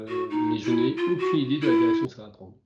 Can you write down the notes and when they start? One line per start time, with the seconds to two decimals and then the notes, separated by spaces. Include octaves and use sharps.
0.09 F#4
0.31 D#4
0.64 E4
0.97 F4
1.19 F#4
1.63 E4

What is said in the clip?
mais je n'ai aucune idée de la direction que ça va prendre.